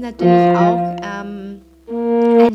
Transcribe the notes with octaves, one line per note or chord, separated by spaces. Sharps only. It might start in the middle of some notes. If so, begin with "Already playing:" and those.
F3
A#3